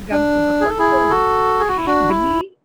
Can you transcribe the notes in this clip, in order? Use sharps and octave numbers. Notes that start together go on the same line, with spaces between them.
D4
G#4
A4
E4 G#4
F#4 A4
G#4
F#4
E4
D4 F#4
E4